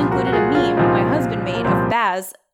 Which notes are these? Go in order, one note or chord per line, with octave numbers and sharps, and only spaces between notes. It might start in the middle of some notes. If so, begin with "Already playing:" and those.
Already playing: C2 A#2 F3
F#4 A#4
F#4
F4 G#4
C#4 F4
C2 A#2 F3 C4 D#4
A#3
C2 A#2 F3 C4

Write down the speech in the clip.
included a meme my husband made of Baz